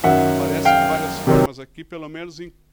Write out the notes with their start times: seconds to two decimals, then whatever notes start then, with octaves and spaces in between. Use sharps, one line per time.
0.04 F#2 D#3 F#3 E5 F#5
0.65 F5 G5
1.27 C3 D#3 F#3